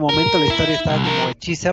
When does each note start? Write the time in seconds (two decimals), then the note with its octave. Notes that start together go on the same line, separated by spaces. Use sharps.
0.09 A#4
0.50 E4
0.89 C2
1.04 F3 A#4